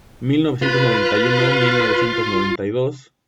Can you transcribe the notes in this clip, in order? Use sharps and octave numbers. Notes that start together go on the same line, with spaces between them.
F4 B4